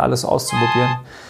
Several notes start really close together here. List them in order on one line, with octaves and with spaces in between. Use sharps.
C6 G#5 D#6 A5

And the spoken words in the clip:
alles auszuprobieren.